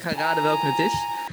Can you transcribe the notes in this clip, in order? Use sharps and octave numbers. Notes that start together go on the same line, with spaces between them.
G#5 A#5